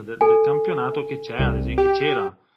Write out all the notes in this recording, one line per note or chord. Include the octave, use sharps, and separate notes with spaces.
A4 G#5
C2
G4